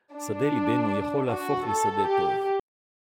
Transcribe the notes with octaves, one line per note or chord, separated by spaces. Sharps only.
D4
F#4
A4
G4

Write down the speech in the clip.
שדה ליבנו יכול להפוך לשדה טוב.